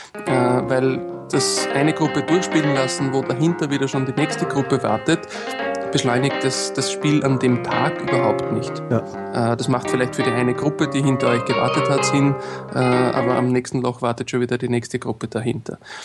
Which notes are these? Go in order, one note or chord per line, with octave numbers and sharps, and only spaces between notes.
G#3
C#4 F4
C2
A#2
F3
C2
G2 D#4 G4
G3 C4 D#4
A#3
G3 C4
G2 C4
G2 C4 D#4
G3 C4 D#4
C#4
F3 C4
G#2
F3
G#2
G#2
G#3
D#3 C4
A#3
C3
A#3
C3
G#3 C4
G#3
G#3 A#3
C4
G2 A#3 C#4
G3
G3 C4
C#4
G3 C4 D#4
G3
G3
C3
C2
F3
F3 C4 D#4
F3
C#4 F4
C3
D#3
D#3
G2
G2
G3
G2
D#2 D#4 G4
G3
D#4 G4
D#2
G3
C#3
C#3
C#5
C2 C5 D#5
C2 A#4 C#5
D#5
C3 A#4 C#5
C2 G#4 C5
G3
C2
G#3
G#4
F3 D#4 G4
F3 C#4 F4
C#4